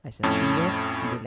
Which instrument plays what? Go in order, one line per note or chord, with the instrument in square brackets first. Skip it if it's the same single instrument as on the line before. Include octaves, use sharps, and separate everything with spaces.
[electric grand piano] F2 A2 C#4 A5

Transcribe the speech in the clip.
haya sido del